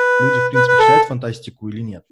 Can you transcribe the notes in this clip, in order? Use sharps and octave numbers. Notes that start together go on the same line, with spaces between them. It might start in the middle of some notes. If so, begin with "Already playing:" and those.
Already playing: B4
B4
B4
A4